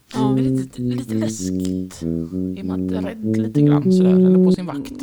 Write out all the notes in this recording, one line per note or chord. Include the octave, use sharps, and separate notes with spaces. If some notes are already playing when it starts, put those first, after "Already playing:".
C3
B2
A2
F#2
E2
F#2
F#2
A2
D3
F#3